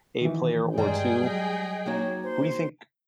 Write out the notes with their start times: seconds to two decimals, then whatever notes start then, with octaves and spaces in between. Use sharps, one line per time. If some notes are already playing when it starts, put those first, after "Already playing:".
0.21 D#3 E3
0.78 G2 G3 G#3 G#4 G5 A#5
1.23 F#3 D#5
1.86 A#3 D#4 F#4 C#5
2.23 C5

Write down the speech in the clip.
a player or two. Who do you think,